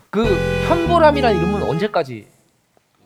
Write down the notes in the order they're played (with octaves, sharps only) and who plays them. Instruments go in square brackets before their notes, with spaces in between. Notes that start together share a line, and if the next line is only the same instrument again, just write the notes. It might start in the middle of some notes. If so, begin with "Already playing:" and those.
[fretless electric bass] F1 [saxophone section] G#3 G4 B4
[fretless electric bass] D#2
[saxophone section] G#4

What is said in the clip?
그 현보람이란 이름은 언제까지?